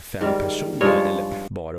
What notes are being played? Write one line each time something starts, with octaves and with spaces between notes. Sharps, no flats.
G#2 D#3 G3
G2 F3 G#3 C#5